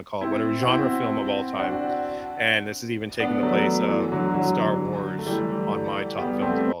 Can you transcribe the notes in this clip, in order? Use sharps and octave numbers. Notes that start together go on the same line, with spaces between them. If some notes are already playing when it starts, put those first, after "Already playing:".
C4 E4
F#4
C4 E4
D4 F#4
B3 D4
F#3 A3
E3
D3 F#3
D3 F#3
A3
E3 G3
G3 B3
A3 C4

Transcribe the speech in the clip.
to call it, whatever genre film of all time. And this is even taking the place of Star Wars on my top films of all